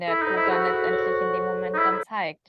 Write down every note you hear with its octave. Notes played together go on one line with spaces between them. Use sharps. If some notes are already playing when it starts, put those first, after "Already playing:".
E4 A4
D#4
C5
E4
F#4 G#4
A4
C5
C#5
D#4
E4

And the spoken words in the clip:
der Tod dann letztendlich in dem Moment dann zeigt,